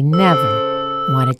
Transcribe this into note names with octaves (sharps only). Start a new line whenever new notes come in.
C#3 A4 C5 E6